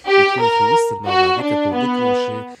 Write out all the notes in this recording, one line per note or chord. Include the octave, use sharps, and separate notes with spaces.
G4
A#4
F#4
D4
B3